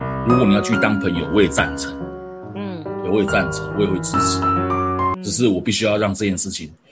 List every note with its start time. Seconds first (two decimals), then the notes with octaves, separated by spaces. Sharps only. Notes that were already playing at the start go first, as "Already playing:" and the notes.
Already playing: C2
0.30 F#3 D#6
0.73 C#3 F6
1.15 C#2
1.58 C#2 F#6
2.00 F#3
2.43 G#2
2.86 G3
3.28 G#1 F6
3.71 E3
4.13 F#2 E6
4.42 E6
4.56 F#3
4.70 D6
4.99 C6